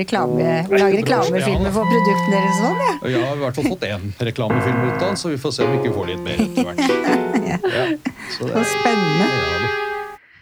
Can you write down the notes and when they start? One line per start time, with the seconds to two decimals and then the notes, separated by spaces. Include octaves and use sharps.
0.16 B2
0.70 G4
1.07 B4
1.82 F3 B5
4.50 G#1
5.61 G#2 C3 G#3 C#4 F4 G#4
6.03 F3
6.89 B3 D4 E4 F#4 G4 B4
7.07 F3 F#3 G#3 A3 B3 F#4
8.56 G4 G#4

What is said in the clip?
reklame, lage reklamefilmer for produktene deres og sånn, ja. Jeg har i hvert fall fått én reklamefilm ut av han, så vi får se om vi ikke får litt mer etter hvert. Ja. Ja, så det Så er, spennende. ja da,